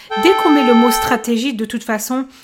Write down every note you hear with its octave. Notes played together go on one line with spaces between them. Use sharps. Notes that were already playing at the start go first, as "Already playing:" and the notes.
A4 G5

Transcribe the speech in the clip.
Dès qu'on met le mot stratégie, de toute façon,